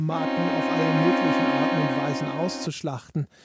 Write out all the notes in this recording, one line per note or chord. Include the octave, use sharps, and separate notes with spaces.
C4 C#4 D#4 F4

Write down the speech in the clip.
Marken auf alle möglichen Arten und Weisen auszuschlachten.